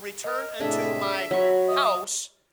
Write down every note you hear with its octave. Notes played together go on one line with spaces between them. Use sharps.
A#4 D#5
A2 C3 D4 G#4 A4 E5
F#3 F#4 C#5 B5 C#6
D#5 E5 D#6